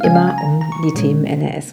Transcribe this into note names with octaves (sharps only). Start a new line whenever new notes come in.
F5
C#3 G#3 C#4 G#5
F5
G#5
A#5
A#5
C#6
C#6
A#2 G#3 C#4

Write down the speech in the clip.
immer um die Themen LRS